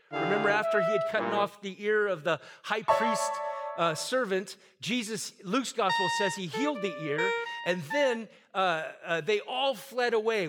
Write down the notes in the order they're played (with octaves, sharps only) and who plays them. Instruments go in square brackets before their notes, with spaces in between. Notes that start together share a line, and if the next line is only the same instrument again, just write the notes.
[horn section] D3 D#3 E4 G4 G#4 F5
E5
G2 A#2 E3
[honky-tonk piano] C#5 D5 E5 A5 C#6
[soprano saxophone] A#5
A4
D5
A#4
A#5
A5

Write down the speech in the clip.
Remember, after he had cut off the ear of the high priest uh, servant, Jesus, Luke's gospel says he healed the ear, and then uh, uh, they all fled away.